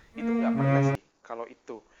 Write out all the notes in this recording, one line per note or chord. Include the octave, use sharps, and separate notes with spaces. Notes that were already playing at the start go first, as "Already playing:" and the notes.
A#3
C#3